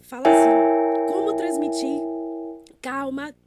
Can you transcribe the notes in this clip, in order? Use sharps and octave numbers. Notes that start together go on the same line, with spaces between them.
E4 A#4 C#5 E5 G5 G#5